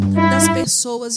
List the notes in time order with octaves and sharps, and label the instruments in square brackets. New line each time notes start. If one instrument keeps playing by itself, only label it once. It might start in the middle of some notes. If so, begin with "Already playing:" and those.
Already playing: [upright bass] G2
[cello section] E4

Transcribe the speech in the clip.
das pessoas.